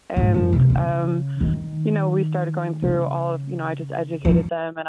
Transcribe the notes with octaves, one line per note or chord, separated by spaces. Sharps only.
G#2
F#2
C3
C#3
D#3
C#3
F3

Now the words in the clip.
And um, you know, we started going through all of you know, I just educated them, and